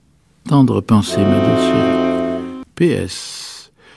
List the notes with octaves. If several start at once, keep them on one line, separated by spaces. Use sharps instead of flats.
F2 C4 D#4 F#4 E5